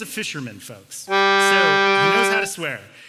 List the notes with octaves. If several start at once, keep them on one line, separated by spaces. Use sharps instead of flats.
G3 G5